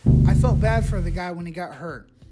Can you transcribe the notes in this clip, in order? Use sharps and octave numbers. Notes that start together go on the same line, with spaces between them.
F1 D2 B2